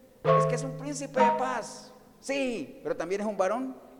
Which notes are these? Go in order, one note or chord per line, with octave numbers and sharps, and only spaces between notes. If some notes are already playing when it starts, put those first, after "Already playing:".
D#3 A4 C5 E5 C#6
G#3 B4 D#5 A#5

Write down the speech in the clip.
Es que es un príncipe de paz. Sí, pero también es un varón